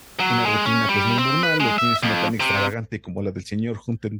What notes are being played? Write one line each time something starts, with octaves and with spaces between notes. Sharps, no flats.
F#3
G#3
C#4
G3
C4
B4
G#3
E5
F2
C3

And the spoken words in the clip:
una rutina pues muy normal o tienes una tan extravagante como la del señor Hunter